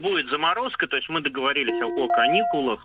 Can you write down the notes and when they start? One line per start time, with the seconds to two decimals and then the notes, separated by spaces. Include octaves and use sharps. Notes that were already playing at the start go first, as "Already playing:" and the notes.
1.69 F4
2.10 F5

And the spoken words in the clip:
будет заморозка, то есть мы договорились о, о каникулах,